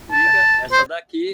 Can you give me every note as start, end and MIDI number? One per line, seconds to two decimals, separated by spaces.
0.12 0.63 81
0.72 0.81 72